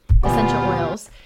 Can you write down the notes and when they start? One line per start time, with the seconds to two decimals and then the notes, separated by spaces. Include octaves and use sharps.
0.23 D2 A#2 E3 B3 F4 G4 D5 G#5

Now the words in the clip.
essential oils.